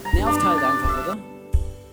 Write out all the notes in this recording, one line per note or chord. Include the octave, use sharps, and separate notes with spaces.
A#5
D4
A5
E5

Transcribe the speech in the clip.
Nervt halt einfach, oder?